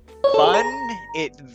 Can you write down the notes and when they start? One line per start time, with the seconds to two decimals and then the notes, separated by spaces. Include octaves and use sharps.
0.24 C#5
0.34 A4
0.44 G#4
0.54 A#5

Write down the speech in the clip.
fun, it